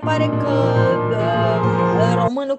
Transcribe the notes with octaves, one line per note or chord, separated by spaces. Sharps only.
A#2 D4
A#2
D#4
A#2 D4
A#2 A#4
F3
A#2
F3
F3
F3 G#4
A#2
C5
F3 A#4
A#2 C5
A#4
F3 C5
A#2
F3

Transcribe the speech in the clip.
pare că uh, românul